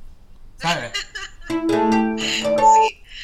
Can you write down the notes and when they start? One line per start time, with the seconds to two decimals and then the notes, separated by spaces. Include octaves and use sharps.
1.50 E4
1.69 G#3 A3
1.92 G4
2.21 D2
2.41 D#2 D5
2.58 A4 C#5